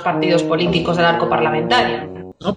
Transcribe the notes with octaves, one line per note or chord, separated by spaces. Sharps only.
D#3
B2
A#2
F#2